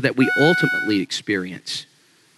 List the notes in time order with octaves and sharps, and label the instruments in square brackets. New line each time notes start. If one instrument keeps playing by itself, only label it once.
[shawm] F#5